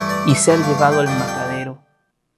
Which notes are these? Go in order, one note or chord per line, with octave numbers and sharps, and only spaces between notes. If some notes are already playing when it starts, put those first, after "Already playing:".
Already playing: G2 E3 A3 E4
D5
E5
G2 E3 A3 E4
F5
F5
G5
F2 D3 G3 G5
F5
G5